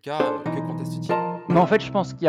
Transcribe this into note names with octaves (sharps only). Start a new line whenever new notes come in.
D4 G#4 A4 C5
B1 E3 D#4
F3 F4 A#4 D#5 A5 A#5
D3 F3 A3 G#4
C2 E5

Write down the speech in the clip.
cas, que conteste-t-il? Mais en fait, je pense qu'il y